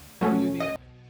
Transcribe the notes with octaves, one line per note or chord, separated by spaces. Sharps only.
B2 F#3 A3 C#4
D#5